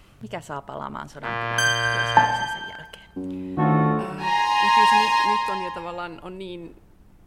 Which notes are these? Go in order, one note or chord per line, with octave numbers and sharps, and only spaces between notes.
A#2
G6
A5
F#2
D2 A2 D#3 F4 F#4 A4
G#5 A#5 C6